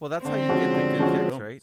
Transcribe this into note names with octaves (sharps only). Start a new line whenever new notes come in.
D3 C4
F3 G#3 C#4 F#4
D3
F3 G#3 C#4 F#4